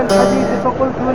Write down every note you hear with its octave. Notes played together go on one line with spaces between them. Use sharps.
G3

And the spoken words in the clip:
الحديث؟ فقلت